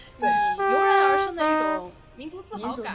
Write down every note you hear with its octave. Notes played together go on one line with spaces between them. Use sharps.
G#5
G4
D#4